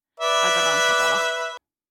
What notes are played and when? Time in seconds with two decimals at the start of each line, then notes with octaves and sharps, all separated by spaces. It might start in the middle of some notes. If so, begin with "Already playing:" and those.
0.20 B4 D5 E5